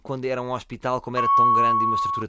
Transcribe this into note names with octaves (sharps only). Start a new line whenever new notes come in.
C#6